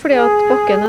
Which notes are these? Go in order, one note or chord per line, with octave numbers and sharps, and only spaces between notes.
G#4